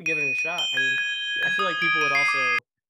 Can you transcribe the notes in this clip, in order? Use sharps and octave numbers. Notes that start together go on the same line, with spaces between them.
D#7
D#7
D#7
G7
G#6
G#6
G#6
D#6
D7
D#7
C7
D6